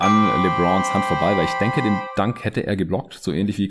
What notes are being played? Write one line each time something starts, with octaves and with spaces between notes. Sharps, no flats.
C5 G5 B5 D6 D7